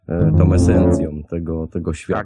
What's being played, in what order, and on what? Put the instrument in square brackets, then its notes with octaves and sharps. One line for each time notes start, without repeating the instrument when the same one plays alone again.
[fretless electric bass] G#2 D#3
[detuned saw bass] F2
[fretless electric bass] E1 A1
D2 A3 C#4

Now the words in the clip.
tą esencją tego, tego świata.